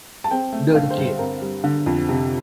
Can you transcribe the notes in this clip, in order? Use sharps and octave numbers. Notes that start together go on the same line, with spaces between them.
A5
C4 G5
A3
D3 F5
C5
G2
C5
C4 A#4
G3
D3
F2
C3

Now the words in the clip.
เดินเกม